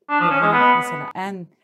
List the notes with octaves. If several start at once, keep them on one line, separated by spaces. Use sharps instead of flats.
D4
F3
C#4
G#3
B3